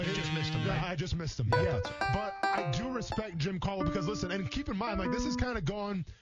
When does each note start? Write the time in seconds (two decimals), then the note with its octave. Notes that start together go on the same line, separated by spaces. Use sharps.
0.03 D#3
1.52 B4
1.85 D4
2.01 G4
2.43 G4
2.58 F3
3.12 A5
3.80 D4
4.87 E4
5.05 B3